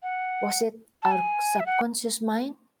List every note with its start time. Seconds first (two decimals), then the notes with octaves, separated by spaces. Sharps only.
0.03 F#5
1.03 A5
1.12 G#5
1.60 E5
1.66 F#5